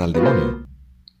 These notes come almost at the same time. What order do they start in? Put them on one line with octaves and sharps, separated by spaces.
B3 F#4 F4 A#3 C5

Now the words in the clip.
al demonio.